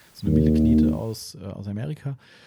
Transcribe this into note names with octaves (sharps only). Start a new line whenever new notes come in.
D#2